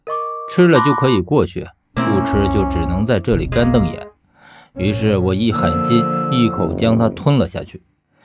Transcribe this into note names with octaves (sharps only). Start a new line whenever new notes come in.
A#4 D#5 C#6 D6
A5 B5 C6 D6 F#6 A#6
B2 A3 A#3 C4 C#4 E4
C2 F2
E1 A#1 C3
G#3 A#3
A#1 C#4
D3 F3 A#3 E6
F#1 F2